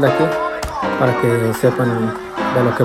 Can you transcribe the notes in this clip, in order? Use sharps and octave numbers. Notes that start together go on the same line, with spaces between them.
D#4 F4 A4 C#5 D#5 F5
G2 C4 D#4 A#4 C5
F#4 A#4 F#5
F#3
G#1 G#2 C4 E4 B5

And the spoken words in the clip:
de aquí, para que sepan de lo que